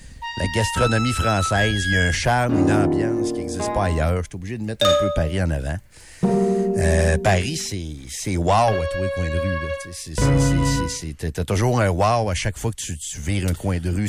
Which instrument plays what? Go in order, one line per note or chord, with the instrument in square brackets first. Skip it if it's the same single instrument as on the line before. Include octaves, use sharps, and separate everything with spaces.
[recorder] A#5
E6
G#6
[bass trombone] D#2 [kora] D3 D#3 B3 [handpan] C#4 D4 [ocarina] F4
[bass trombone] A#2
[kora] G#3
[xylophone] D5 D#6
[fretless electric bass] F#3 G3 A#3
[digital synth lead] C#5
[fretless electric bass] G#1 C#3 [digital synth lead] B4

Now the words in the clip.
la gastronomie française. Il y a un charme, une ambiance qui n'existe pas ailleurs. Je suis obligé de mettre un peu Paris en avant. Euh, Paris, c'est c'est wow à tous les coins de rue. T'as toujours un wow à chaque fois que tu, tu vires un coin de rue.